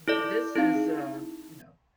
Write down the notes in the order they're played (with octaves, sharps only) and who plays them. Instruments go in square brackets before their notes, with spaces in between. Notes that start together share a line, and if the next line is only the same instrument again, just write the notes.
[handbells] E4 A4 D5
[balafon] C4 D#4 F5 [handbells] E4
[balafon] G#4